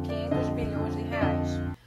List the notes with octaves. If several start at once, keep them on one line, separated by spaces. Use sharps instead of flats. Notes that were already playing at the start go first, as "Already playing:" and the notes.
Already playing: F2 D3
D5
F2 D3 D#5
F2 D3
D5
F2 D3 D#5